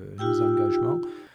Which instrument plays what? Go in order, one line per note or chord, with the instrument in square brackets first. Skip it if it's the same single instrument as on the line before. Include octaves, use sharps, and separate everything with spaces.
[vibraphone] D#4 F4 G4 G5 E6